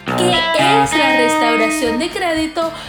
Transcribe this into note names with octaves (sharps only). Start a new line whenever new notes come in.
B1
E4
C#3
D#4